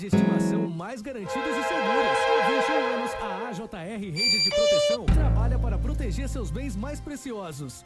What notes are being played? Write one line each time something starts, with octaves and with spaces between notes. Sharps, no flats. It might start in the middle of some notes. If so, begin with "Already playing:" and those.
E3 F#3 G#3 C4 F#4
A#4 C5 E5 G#5
D7
D5
A1 D#3